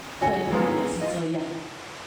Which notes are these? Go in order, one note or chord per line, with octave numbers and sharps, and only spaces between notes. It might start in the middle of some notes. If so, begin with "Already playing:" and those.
D2 F#4 C#5 G5 G#5
E3 G#3 A#3 B3 F4
F4 D#5